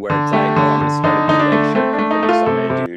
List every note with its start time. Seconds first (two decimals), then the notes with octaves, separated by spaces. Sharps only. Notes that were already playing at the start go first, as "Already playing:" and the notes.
0.10 D3
0.33 A3 G4
0.56 D3
0.81 D3
1.04 D3 D#4
1.28 D3 D#4
1.39 D4
1.52 A3
1.75 A3 C4
1.93 D4
1.99 A3
2.11 D#4
2.23 A3
2.29 F4
2.46 C3 A4
2.70 C3